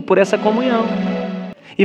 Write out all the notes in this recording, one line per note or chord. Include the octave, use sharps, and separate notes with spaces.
F#3 G#3 B3 E5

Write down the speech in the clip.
por essa comunhão. E